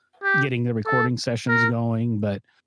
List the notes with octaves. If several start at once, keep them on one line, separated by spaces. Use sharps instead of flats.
G4
A4
A#4